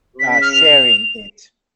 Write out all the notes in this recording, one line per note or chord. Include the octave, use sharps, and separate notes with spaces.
B6
B6
F6
F7